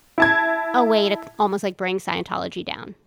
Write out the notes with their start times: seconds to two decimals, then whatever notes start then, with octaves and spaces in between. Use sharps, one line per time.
0.18 E4 A5 G#6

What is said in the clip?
a way to almost like bring Scientology down.